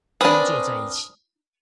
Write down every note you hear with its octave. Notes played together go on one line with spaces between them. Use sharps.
C4 D4 A#4 B4 G#5 D#6